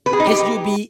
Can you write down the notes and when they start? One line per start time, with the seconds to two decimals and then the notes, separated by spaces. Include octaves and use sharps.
0.06 B4
0.13 G#4
0.20 D#4
0.27 G4